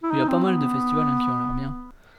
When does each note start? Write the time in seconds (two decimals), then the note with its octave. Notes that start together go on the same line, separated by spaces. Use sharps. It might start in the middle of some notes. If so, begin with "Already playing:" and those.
0.03 E4
0.11 D#4
0.28 C4
0.45 B3